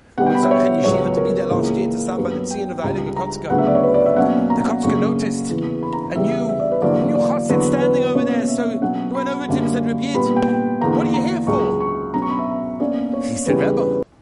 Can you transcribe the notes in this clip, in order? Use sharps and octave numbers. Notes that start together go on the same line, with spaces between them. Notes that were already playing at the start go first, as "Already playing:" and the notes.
B2 G3 B3 F#5
G5
B5
E5
C#5
C#2 C#3 F#3 B3 C#5
A#4
C#2 C#3 E3 A#3
C#5
G2 F#3 B3 B4
G5
C#2 C#3 G3 A#5
A#5
D2 C#3 F#3 B3 F#5
E5
D5
C#5
B4
D5
E5
B2 F#3 A#3 C#4 F#5
A#5
F#2 C#3 F#3 A#3 C#4 C#6
E2 C#3 E3 B3
B5
A#5
E2 C#3 E3 G3 B3 E5
E5
D5
B4
E2 D3 F#3 A#3 D5
D5
E2 D3 F#3 B3 B4
B4
B2 A#3 C#4 C#5
E5
B2 F#3 C#4 F#5
B5
F#2 D3 G3 A#3 C#4
A#2 G3 B3 B5
G5
G5
E2 D3 A#3 A#5
A#5
C#2 C#3 F#3 C#6
C#6
B2 F#3 C#4 A#5
C#6
B5
E5
B2 A#3 C#4 D5
C#5
E2 C#3 G3 C#4 B4
B4